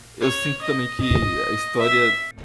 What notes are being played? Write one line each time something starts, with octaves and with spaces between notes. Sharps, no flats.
C#5
D#5
D#5
E5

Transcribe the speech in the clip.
eu sinto também que a história,